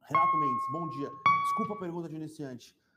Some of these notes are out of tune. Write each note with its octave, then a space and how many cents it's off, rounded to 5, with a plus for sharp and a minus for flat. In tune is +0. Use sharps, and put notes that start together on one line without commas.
C#6 -40
C#6 +30